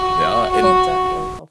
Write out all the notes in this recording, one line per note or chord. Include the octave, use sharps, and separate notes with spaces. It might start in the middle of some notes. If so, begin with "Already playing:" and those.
Already playing: F#4
F#4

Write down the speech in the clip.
Ja, Ik en vond dat heel tof.